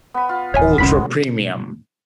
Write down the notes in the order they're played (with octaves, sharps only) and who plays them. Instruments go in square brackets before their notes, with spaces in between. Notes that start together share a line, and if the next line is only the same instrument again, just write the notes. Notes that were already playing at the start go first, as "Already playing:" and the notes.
[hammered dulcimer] B3 B5
F4
[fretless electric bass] D1 G#1 [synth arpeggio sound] C#5 E5 G#5
[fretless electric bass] F1 C2 C#4 [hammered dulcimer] G#3 B3 F#5 [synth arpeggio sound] B5 B6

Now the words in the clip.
ultra premium